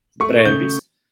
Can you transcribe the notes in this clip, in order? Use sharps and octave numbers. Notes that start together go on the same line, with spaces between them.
A3 C#6
C#3 G6